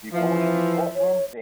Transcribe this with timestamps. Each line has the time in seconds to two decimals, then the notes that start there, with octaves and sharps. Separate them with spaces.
0.13 E3 F3 E5
0.95 C#5